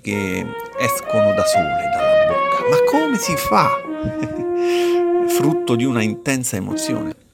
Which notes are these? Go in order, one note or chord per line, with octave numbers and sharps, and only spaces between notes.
A#4
A#4
C#5
D#5
F5
D#5
C#5
B4
A#4
C#5
C#5
D#4
F4
D#4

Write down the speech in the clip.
che escono da sole dalla bocca. Ma come si fa? Frutto di una intensa emozione.